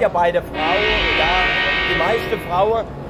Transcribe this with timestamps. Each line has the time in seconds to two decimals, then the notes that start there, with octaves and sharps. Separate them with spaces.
0.56 C3 E3 F#3 A#3 D#4 F#4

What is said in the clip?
ja bei der Frau, ja, die meiste Frau,